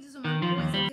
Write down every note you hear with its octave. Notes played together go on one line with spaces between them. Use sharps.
D#3
F3
D#2
G3